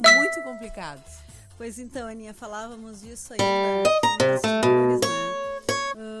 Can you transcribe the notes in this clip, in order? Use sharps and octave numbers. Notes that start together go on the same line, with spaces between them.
E5 E6 B6
G3
D#5
A#5
C3
A3
B2
C#5
C#5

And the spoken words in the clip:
muito complicado. Pois então, Aninha, falávamos disso ainda aqui em bastidores, né?